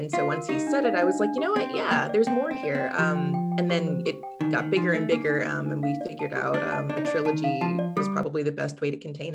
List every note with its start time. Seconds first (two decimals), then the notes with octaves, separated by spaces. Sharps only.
0.13 F4 F5
0.32 A#4
0.49 D#4 G4
0.67 D4
0.85 F5
1.02 D4
1.21 D4
1.38 G4
1.56 C4 D5
1.74 A#4
1.91 A#3 G5
2.09 D5
2.27 C4 G5
2.45 D5
2.51 C4
2.63 D5
2.75 C4
2.80 G5
2.98 F3 G4
3.16 G5
3.34 G5
3.52 G5
3.70 G4
3.87 C5
4.06 G4
4.23 G5
4.41 D#3 D#4
4.59 D#3 D#4
4.76 F3 D#4
4.94 A3 D#4
5.12 A#3 D#4
5.29 D#4
5.47 D#4
5.66 D#4
5.83 F5
6.01 D5
6.19 A5
6.36 G4
6.54 D4 D5
6.72 A5
6.89 D4 D5
6.97 D#4
7.05 D4 D5
7.25 D#3 A5
7.44 F5
7.61 F3 A5
7.79 D5
7.97 G3 A4